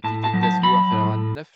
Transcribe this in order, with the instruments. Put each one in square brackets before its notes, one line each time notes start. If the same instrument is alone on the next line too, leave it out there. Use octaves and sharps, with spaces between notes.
[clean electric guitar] A2 A5
A5
F#3
A5
F#3 B5
A2